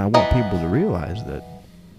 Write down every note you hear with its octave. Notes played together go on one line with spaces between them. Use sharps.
E3 B3 D#4 D#5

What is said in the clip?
I want people to realize that